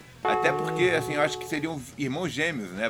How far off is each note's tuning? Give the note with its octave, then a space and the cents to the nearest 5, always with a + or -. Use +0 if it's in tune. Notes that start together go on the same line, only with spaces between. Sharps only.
F#4 -10 A4 -45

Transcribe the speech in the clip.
Até porque, uhum. assim, eu acho que seriam irmãos gêmeos, né?